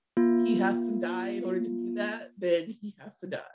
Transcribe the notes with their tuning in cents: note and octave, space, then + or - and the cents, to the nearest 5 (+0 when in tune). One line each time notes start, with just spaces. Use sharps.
A#3 +45 F4 +0